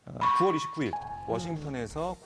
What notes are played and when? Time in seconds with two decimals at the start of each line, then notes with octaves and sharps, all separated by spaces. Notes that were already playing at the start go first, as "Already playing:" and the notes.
0.21 B5 C#6
0.93 G#5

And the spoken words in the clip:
어, 9월 29일 워싱턴에서 음.